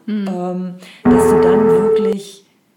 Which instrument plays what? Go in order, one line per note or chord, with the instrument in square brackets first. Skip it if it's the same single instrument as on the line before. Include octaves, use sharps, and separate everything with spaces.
[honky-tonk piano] B1 E2 [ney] A4